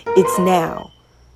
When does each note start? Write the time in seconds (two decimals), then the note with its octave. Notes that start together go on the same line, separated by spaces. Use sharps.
0.06 A#4
0.16 B4
0.25 C6
0.34 D#5